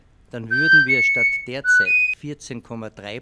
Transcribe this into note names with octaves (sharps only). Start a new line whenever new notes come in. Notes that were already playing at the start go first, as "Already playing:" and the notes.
G6
C#7
F#6
D#7